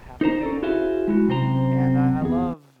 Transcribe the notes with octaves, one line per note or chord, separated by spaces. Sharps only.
D#4 A#4 C5 A#5
C#4 A4 D5
E4 F#4 G#4 C5 E5 F5
G#3 E4 F#4
F#2 C3 C4 C5 A#5
E2 G#4